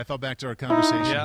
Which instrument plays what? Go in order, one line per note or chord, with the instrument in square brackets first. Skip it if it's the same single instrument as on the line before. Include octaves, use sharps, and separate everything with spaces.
[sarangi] D#4 [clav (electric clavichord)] E4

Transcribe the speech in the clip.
I thought back to our conversation Yeah.